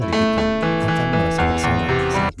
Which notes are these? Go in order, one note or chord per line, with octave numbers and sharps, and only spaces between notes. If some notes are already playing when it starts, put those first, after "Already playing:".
Already playing: A3 E4
A3
A3
E3
E3
E3
E2
E2
C3
G3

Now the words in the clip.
dari kita akan merasa bersalah saat